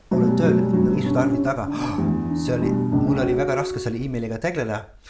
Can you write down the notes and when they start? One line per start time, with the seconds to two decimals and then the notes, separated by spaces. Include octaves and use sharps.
0.11 B2 F#3
0.27 G3
0.43 B2 F#3
0.58 G3
0.73 G2 F#3
0.90 B3
1.05 D3 C#4
1.21 C#4
1.36 D3
1.67 D3
1.98 E2
2.30 D3
2.60 B2 G3
2.92 C#2 D4
3.07 C#4
3.23 F#4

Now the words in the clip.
oled tööl nagu istud arvuti taga. see oli, mul oli väga raske selle emailiga tegeleda,